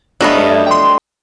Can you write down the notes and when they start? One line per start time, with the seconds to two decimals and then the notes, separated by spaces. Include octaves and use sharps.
0.21 F#3 G3 A3 B3 D4 D#5 F5
0.67 G5 C6